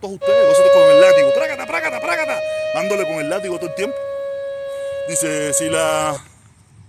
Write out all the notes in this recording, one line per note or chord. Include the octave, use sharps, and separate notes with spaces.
C#5
D#5
C#5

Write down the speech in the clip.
todos ustedes. Vosotros con el látigo, prácata, prácata, prácata, dándole con el látigo todo el tiempo. Dice, si la,